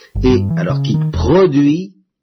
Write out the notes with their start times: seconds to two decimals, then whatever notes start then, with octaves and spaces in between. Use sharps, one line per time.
0.15 G1
0.28 G2
0.50 E3
0.70 C#3
0.94 D#3
1.14 E1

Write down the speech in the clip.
et alors qui produit,